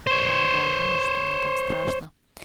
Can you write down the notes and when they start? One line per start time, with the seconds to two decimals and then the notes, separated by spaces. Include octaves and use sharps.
0.07 C5 C#5